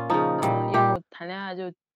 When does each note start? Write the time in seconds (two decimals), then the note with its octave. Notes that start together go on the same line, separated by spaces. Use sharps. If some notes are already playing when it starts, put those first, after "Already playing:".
Already playing: A#2 C#4 F4
0.10 C#3 F3 D#4
0.42 A#2 G3
0.74 A#2 G3 G4